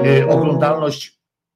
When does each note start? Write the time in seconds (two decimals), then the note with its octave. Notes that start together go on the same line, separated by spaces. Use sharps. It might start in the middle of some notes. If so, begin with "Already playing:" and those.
Already playing: A#3 F#4 A#4 C#5
0.27 E3